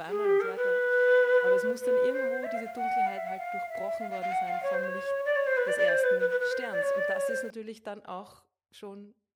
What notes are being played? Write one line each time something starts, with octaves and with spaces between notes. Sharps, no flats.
G#4
G4
A#4
B4
B4
C5
E5
F5
F5
F#5
F5
E5
F#5
F5
E5
F5
F5
F5
F#5
F5
C#5
C5
C#5
D5
C#5
C5
B4
D5
D5
C5
B4
B4
B4
B4
C5
D5
C#5
D5
C#5
C5